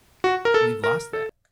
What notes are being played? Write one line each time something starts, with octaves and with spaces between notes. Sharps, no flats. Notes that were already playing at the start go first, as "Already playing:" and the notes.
F#4
A#4
A4
A#4
A4